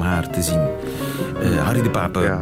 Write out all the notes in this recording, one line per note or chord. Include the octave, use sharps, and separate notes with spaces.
C3 F5
C3 E5
D#3 D#5
G3
C3
C#3 C#5
F#3 C5
C#3 C#5
F#3 C5
C#3 C5
B4
F#3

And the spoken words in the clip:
haar te zien. Uh, Harry de Pape,